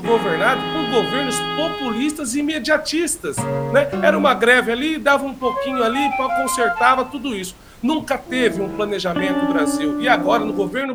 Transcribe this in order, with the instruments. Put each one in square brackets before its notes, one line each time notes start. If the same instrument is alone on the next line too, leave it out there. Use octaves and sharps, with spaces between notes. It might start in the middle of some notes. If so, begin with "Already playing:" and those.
[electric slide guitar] E3 C4 D#4 [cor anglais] G#4
[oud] C#3 A#3
G3 F4 F#4
[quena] C6
C#5
E6
G#5
G5
F5
C6
F5
A5
[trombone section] D#2 G#3 E4
[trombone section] C#4 [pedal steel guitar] D4 A5
[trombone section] E3 F3 C4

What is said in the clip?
governado por governos populistas e imediatistas. Né? Era uma greve ali, dava um pouquinho ali, consertava tudo isso. Nunca teve um planejamento Brasil. E agora, no governo